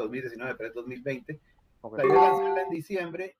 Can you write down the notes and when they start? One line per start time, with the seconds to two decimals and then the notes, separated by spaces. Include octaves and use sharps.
2.04 G4
2.10 F#5
2.16 A5
2.22 F5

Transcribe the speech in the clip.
2019, pero es 2020. La idea es lanzarla en diciembre